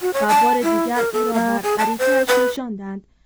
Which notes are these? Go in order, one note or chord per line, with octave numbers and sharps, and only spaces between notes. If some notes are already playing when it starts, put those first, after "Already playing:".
F#4
C#5
A5
E4
A#4
A4
A#3
G#4
A5
C5
B4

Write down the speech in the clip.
و بار دیگر او را بر عریکش نشاندند